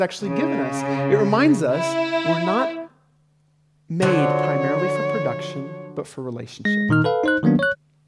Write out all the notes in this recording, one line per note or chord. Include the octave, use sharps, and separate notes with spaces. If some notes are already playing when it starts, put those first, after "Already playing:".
C#3
E4
D3 F3 F#3 C#5
G#3 A#6
A#2 D#3 D#4 F6
A4 B4 F5
D#4 C5 F#6
D#3 F#3 A#3 B3 D4
C#5 F#6